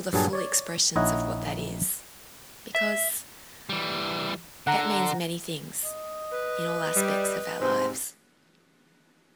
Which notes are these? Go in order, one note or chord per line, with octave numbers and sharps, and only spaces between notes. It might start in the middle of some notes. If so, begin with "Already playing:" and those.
G2 A#2 F#3 G3 G#4 A5
C#5 D5
A#1 D#4 E4 C#5 D#5 F#5
E5
E3 G3
D3 F#5 A#5
D#5
B4
G3
G#2 C3 C4 C5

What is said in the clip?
the full expressions of what that is, because that means many things in all aspects of our lives.